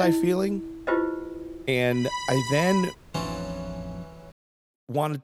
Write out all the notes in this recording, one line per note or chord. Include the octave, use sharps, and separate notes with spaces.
E4 D#5
E4 F4 G4 B4 C5 D#5
B5
A1 F2 E3 F#3 C#4 D4 C5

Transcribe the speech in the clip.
I feeling? And I then wanted